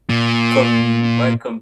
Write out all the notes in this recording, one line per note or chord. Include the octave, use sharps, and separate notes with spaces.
A#2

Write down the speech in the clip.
comme, ouais, comme